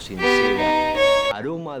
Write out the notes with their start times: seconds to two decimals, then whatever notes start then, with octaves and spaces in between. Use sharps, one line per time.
0.18 B3 G4
0.57 D#4
0.96 C#5